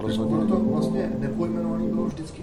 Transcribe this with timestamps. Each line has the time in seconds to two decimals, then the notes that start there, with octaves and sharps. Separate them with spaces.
0.07 A2 A3 C4
0.43 G3
0.78 E3
1.14 A2
1.50 A2
1.85 G3